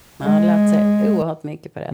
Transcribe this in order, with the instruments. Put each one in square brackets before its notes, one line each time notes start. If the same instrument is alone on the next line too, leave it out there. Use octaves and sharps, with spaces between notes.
[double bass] G#3